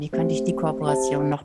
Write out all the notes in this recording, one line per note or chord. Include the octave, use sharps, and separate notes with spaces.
A3 C4 G4 C5 E5
C4 G4 C5 E5 A5